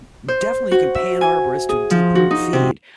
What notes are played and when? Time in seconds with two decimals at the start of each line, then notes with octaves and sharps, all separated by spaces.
0.28 C5
0.71 F#4
0.95 E5
1.21 G#5
1.69 G#4
1.91 F3
2.15 F#4
2.31 D#4
2.53 C3